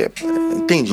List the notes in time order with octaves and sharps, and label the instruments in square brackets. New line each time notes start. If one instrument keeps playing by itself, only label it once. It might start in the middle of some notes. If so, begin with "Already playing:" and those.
[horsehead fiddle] E4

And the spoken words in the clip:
é, Entendi.